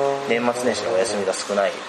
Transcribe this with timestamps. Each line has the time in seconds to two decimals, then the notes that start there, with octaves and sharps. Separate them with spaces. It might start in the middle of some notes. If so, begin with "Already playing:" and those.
Already playing: C#3
0.54 B2
0.65 G#2
0.76 G#2
0.86 A#2
0.97 A#2
1.08 G#2